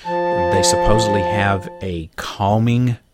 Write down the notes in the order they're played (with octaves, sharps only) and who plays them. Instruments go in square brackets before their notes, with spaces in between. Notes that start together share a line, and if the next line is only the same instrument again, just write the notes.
[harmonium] F3 A5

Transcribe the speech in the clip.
They supposedly have a calming